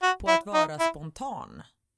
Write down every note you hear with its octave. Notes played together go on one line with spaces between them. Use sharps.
F#4
E4
D#4
E4